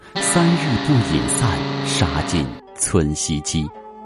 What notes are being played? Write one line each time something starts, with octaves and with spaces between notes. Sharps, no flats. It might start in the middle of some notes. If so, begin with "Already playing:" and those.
C#3 G3